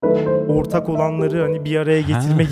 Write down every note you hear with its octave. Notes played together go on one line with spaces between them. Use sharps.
D#3 F#3 A3 E4 B4
C5
B4
D#5
E5
G4
B4